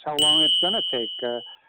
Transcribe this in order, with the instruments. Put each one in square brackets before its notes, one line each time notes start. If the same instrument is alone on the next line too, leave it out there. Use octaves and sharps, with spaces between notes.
[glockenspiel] F#7 G7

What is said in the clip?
how long it's going to take. Uh,